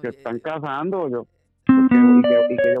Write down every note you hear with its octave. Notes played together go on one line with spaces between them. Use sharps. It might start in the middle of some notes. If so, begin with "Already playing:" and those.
C4
B3
D5
C#5